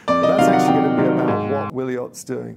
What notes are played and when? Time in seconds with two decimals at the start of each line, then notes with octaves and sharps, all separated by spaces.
0.08 F2 D5
0.23 D#5
0.38 C3 D#3 F#3 F5
0.53 F#5
0.67 F2 G5
0.98 C3 D#3 F#3
1.28 G#2